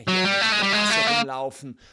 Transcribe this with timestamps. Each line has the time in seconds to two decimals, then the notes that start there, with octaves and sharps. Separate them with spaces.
0.08 F#3
0.25 G3
0.41 A3
0.53 G#3
0.63 G3
0.73 G#3
0.91 A3
1.08 A#3